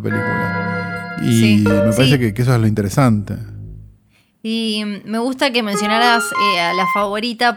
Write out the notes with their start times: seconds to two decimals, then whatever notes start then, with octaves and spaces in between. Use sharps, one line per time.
0.11 G#2 D3 F3 B4 F5 G#6
1.66 G#1 A#4 D5
5.74 G#4
6.06 F6
6.35 C6